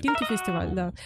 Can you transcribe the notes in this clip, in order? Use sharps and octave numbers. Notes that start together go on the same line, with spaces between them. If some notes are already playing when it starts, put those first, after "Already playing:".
A#4
E5
D#5
F#4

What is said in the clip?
Кинки фестиваль, да.